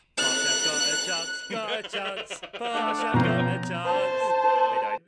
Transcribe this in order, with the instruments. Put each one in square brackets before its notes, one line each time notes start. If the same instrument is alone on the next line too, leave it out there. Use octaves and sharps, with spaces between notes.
[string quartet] F#6
[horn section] A3 D4 F#5
[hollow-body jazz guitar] B2 F3 C#4 [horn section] G5 A#5
[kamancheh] C5 A5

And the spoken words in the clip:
Posh, I've got a chance, got a chance. Posh, I've got a chance. they don't.